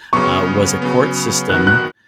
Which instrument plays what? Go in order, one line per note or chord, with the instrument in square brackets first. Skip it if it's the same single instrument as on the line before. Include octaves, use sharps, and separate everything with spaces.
[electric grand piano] C#3 F#3 B3 [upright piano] C#6
[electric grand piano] C#3 F#3 B3
[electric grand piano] D#3 B3 F#4 [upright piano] F#6
[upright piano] F#6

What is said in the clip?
uh, was a court system